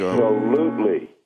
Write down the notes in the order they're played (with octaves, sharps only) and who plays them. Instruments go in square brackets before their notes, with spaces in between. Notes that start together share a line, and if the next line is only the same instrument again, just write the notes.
[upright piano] B2 A4 [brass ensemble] A#3 C#4 [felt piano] G#4